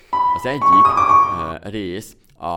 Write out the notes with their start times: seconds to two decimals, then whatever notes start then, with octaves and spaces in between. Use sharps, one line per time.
0.13 B5
0.62 C#6
0.73 C#6
0.85 D#6
0.97 D6
1.09 C#6